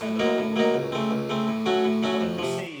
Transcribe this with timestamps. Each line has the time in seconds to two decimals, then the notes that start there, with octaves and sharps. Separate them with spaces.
0.01 A2
0.19 F#3 A#3 D#4 A#4
0.38 A2
0.56 F#3 A#3 D#4 A#4
0.74 C#2
0.92 C#3 A3 C4
1.11 C#2
1.29 C#3 A3 C4
1.48 A2
1.66 F#3 A3 C#4 F#4
1.84 A2
2.03 F#3 A3 C#4 F#4
2.21 F2
2.39 C3 F3